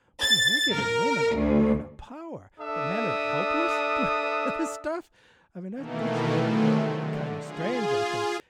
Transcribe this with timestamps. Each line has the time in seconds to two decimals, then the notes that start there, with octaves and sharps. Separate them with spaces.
0.20 A6
0.73 A#4
1.36 D2
2.60 D4 A4 E5 D#6
5.76 B2 D#3 E3 A3 A#3
6.41 C3 D#3 F#3 G#3 A3
6.84 D3
7.42 F4 G#4